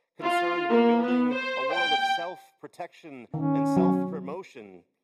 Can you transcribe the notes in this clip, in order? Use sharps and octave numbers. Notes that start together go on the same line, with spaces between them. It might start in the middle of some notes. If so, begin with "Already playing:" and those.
F4
A#3
B3
C5
G5
D#3 C#4
F#3